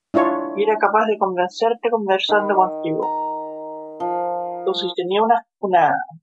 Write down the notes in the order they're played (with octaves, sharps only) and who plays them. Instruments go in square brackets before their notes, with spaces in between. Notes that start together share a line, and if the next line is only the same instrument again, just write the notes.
[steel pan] D4 E4 F4 C#5
[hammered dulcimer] D#3
A#5
F3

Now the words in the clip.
y era capaz de convencerte conversando contigo. Entonces tenía una, una,